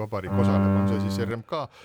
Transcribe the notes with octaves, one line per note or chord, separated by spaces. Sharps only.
G2